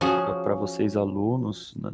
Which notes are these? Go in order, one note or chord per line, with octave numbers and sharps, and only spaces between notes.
F3 C#4 F#4 G#4